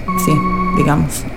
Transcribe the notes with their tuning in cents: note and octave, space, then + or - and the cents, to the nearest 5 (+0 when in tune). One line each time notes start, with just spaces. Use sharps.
F#3 -15 C#6 +0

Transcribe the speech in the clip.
sí, digamos.